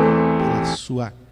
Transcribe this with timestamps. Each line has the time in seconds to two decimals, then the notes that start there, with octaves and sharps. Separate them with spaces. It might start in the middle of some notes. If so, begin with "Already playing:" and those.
Already playing: E2 E3 A3 C4 A4
0.40 G4